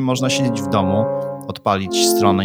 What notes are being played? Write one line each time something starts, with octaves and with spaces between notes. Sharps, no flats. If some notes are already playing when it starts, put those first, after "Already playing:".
G2 C#3 C#4 C5
A3 C4 F4